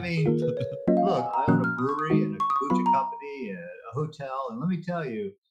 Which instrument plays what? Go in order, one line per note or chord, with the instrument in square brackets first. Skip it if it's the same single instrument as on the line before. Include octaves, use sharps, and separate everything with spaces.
[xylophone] G#4
[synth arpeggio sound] D#3 A#3 F4 [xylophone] A#4
[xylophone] B4
C#5
C#5
[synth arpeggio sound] F#3 A#3 C#4 F4 [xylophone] D#5
[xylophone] F5
F#5
G#5
A#5
[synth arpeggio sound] A#2 F3 A#3 C#4 F#4 [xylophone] F#6
[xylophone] F6
D#6
C#6
D#6
[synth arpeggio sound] D#3 G#3 D#4 F#4
[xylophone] C#6
D#6
C#6
[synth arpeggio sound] F#3 B3 F4 [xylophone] B5
[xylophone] A#5